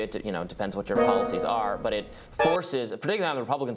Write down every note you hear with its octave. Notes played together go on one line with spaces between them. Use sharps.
A#3 B3 C#5 D#5
A#4 D5 G#5 A5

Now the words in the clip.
It you know depends what your policies are, but it forces, particularly on the Republican